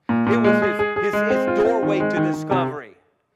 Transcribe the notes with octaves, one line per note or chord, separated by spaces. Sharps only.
A#2
A#2
G#3
G#4
G#4
G#4
G#3
C4
F4
C4
D#3
G#3
D#3
D#3
C3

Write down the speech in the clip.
It was his, his, his doorway to discovery.